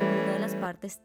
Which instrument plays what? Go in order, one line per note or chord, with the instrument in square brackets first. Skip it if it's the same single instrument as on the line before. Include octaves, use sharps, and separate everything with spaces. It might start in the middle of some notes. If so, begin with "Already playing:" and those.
Already playing: [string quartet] E3 A3 C#4 [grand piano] G3